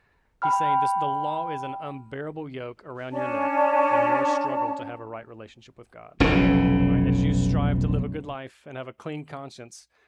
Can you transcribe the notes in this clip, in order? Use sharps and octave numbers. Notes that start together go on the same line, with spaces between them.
G5 B5 F6
C#4 D4 A5
F1 B1 C#3 C#4